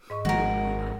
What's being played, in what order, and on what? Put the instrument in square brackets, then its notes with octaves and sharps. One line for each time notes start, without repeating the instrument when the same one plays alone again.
[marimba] G#2 D#5 C#6
[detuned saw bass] G#1 [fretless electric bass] D#3 F3 G#3 [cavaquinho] F#4 A#4